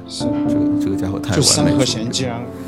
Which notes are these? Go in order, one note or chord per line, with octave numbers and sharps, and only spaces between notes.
D4
D4
D4